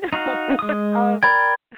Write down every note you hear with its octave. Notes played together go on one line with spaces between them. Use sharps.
D#4 F#4 F5
G#3 D#6
A#4 D5 G5 B5 G#6